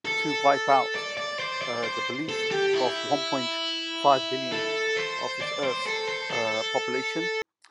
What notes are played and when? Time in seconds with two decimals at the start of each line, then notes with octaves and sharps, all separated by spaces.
0.05 A4
0.95 D5
1.17 D5
1.39 C5
1.62 D5
1.84 C5
2.29 A4
2.51 G4
2.73 E4
4.52 A4
4.97 C5
5.42 D5
5.64 C5
5.87 A4
6.09 C5
6.30 A4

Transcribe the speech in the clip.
to wipe out uh, the belief of 1.5 billion of this Earth's uh, population.